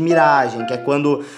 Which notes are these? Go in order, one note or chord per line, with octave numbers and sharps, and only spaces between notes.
E5
G4
F4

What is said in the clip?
miragem, que é quando